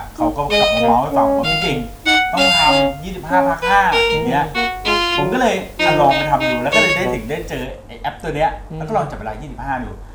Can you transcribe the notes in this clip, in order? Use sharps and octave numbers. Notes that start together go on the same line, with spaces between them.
D#4
G#3 D#5
A#3
C#4
F5
D#4 F#5
C#4 F5
C#4
C#4
B4
A#4
B3
A#3 F#4
G#3 F4
F#3
F3 D#4
D#4
D#4
D#3 C#5
B2